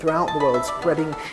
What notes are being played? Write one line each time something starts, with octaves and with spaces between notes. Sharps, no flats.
D#5
A5
B5
E5
D5
B3
A#4
A4